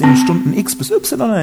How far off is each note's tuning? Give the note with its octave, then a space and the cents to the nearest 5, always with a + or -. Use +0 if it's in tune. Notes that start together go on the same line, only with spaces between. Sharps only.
C4 -30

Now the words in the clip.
in Stunden X bis Y oder